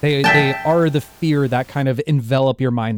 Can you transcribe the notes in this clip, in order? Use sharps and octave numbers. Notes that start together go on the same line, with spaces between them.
E5 G5 A5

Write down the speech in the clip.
They they are the fear that kind of envelop your mind.